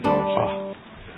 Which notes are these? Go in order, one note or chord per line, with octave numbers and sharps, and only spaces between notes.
G3 D4